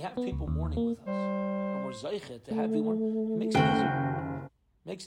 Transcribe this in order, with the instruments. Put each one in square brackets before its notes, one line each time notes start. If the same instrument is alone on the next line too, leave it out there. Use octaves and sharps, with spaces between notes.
[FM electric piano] B3
C#2
D#2
A#3
[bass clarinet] G3 [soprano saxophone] C5
[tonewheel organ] A3
[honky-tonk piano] F#1 D#2 [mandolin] F#4 G5